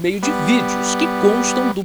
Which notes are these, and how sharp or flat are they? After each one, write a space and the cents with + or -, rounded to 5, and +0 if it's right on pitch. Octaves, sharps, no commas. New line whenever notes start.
G3 +0 B3 -5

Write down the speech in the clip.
meio de vídeos que constam do